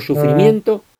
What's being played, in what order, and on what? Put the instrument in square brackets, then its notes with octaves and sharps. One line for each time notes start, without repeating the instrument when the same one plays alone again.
[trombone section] D3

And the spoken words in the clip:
sufrimiento